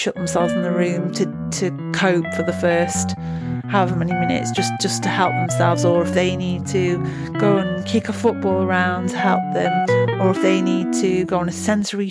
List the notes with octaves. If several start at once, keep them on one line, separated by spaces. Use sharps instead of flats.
E2 C#5
A#3 D5
F#3
D3
A#3
E2
C#3
E3
E3
F#2 E5
F#2
F#2 G5
F#2
E2
B2
B2
E2
A#2 F#5
A#2
A#2 G5
A#2
D4 G5
B2 F#5
B2 E5
D4 D5
F#2 C#5
C#3
F#2
C#3
E2 F#4
E3
C#3 E4
E2 D5
G2
G2
C#4
G2
F#3
B3
F#3 F#5
D3
F#3 F#5
A#2 B4
A#4
F#3 G4
C#4 E4
B3
B3
E2
E2
F#2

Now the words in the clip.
shut themselves in the room to, to cope for the first however many minutes just just to help themselves or if they need to go and kick a football around to help them or if they need to go on a sensory